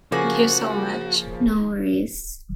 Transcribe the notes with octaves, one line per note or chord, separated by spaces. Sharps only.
C#3 F3 A#3 F#4 G#4 G#5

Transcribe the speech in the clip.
Thank you so much. No worries.